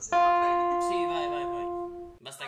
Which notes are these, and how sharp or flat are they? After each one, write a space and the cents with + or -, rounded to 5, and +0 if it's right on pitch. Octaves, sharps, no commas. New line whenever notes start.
F4 +0